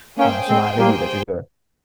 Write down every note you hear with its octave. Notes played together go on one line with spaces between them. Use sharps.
A#3 C#4 G#4 C5 G5
G#3 C4
G3 A#3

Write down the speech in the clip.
啊索马里语的这个